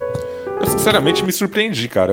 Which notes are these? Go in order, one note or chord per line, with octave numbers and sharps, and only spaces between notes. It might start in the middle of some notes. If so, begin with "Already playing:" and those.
Already playing: F2 B4 C#5
G4
G#4
D2 C#3 F3 G#3 G4 A4
F#4 G#4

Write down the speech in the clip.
Eu sinceramente me surpreendi, cara.